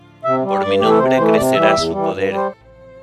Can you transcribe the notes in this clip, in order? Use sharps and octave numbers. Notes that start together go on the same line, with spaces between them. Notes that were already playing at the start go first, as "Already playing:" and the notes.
C3 E5
G3
G2 D5
E3 A3 G4
A4
C3 C5
E3 A3 C5
C3 D5
E3 G3 E5
E2
E3 G3
G2
G3
C5